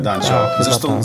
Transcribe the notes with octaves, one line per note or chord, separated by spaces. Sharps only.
D#5
D5
G#4
F#4
E5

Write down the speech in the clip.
Dancio. Tak, Zresztą tak.